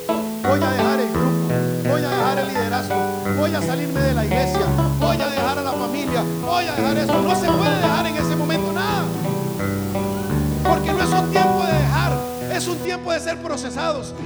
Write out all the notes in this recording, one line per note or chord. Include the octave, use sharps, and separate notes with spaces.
A3 E4
G2 F#4
E4
A3 G4
E2
B2
B2
G4
G3 A4
G5
G2 A5
G5
G3 F#5
G2
E3
D2
F#3
G4
C#2
E4
A3 D4
C#4
F#2 C#4
G3 D4
E2
B3
A2
D4
G3 E4
F#4
E2 E4
D4
A3 E4
E2
G3
E2
G3
G2
G3
D2
G3 F#4
G4
E2
F#4
G3 F#4
C#2
B3
B2